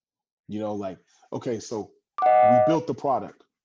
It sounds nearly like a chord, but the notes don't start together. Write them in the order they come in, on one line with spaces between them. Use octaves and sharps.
D6 F#5 D#5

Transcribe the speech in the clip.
You know, like, okay, so we built the product.